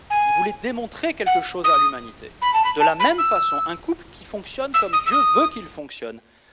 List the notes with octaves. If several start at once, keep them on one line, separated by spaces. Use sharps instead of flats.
G#5
F#5
D#6
B5
A5
B5
A5
B5
E6
E6
D#6
E6
D#6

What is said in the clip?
Il voulait démontrer quelque chose à l'humanité. De la même façon, un couple qui fonctionne comme Dieu veut qu'il fonctionne